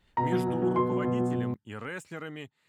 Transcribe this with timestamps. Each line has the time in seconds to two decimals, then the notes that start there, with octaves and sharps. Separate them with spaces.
0.17 B2 A#5
0.32 F#3
0.47 B2
0.62 F#3
0.76 B2 C6
0.90 F#3
1.04 B2
1.19 F#3
1.34 B2